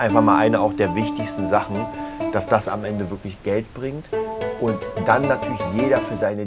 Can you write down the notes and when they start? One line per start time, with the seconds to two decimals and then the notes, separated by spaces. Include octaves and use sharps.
0.09 D4
0.83 D4
1.01 D4
1.19 E4
1.38 D4
1.56 E4
1.75 D4
1.94 D4
2.20 E4
2.48 C#4
2.66 F#3
2.85 G#3
4.13 A3
4.41 B3
4.68 C#4
4.82 B3
4.96 A3
5.10 C#4
5.23 D4
5.42 D4
5.60 C#4
5.79 D4
5.96 E4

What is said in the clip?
einfach mal eine auch der wichtigsten Sachen, dass das am Ende wirklich Geld bringt und dann natürlich jeder für seine